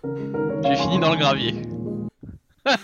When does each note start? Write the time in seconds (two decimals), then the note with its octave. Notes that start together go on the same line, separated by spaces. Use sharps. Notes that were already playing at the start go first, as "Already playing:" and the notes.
0.03 C#3 A#4
0.19 G#3
0.34 D#2 A#4
0.49 D#2 A#4 C#5
0.64 C#3 C#5 F5
0.79 G#3 G#5 C6
0.94 D#2 G#5 C6
1.10 D#2
1.25 G#3
1.40 A#2
1.55 G#3
1.71 A#2
1.86 G#3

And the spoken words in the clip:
j'ai fini dans le gravier.